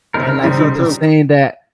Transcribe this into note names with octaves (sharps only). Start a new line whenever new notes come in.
C#3 G3 C4 D#4 A#4
C#3 G3 C4 D#4